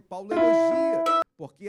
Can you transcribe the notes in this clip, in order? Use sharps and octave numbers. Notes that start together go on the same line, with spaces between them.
F4
E4
E4
E5